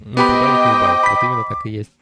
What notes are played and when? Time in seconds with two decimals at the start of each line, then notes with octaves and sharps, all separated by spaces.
0.17 B3 G4 C5 D#5 G5 B5 D6
1.03 B5 B6